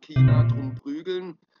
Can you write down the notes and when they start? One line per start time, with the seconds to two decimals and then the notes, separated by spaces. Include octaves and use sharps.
0.16 C3
0.28 A#2